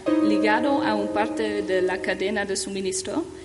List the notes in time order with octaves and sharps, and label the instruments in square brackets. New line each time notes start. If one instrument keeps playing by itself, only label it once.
[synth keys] D#4 E4 C5 C#5 D#5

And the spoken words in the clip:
ligado a un parte de la cadena de suministro